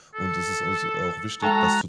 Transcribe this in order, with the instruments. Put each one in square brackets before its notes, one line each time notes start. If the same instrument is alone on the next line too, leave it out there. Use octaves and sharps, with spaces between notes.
[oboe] A4
[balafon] G#3 G5 C#6 [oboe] F#4 [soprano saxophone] A4 [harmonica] A#5